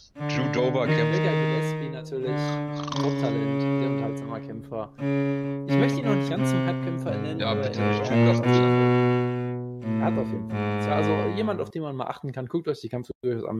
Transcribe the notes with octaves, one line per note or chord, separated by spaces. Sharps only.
D3
D#3
D3
C#3
C#3
C#3
C#3
C3
G#2
G#2
G#2
A#2
B2
A2
G#2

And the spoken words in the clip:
Drew Dober kämpft. Gregor Gillespie natürlich. Top-Talent, sehr unterhaltsamer Kämpfer. Ich möchte ihn noch nicht ganz zum Halbkämpfer nennen. Ja, bitte nicht tun, das mich an. Fall er hat auf jeden Fall was. Ja, also jemand, auf den man mal achten kann, guckt euch die Kämpfe durchaus an,